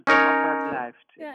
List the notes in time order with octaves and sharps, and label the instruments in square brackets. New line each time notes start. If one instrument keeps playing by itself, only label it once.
[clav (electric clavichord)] C#4 D#4 A#4 C#5